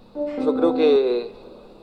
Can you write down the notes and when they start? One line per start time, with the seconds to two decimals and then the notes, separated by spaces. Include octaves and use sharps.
0.15 D4
0.37 C4
0.56 C4
0.59 B3
0.74 C4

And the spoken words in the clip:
Yo creo que